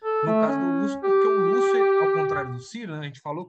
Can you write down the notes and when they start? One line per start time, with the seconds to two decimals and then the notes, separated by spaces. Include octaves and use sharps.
0.04 A4
0.27 A3
0.48 C#4
1.04 G4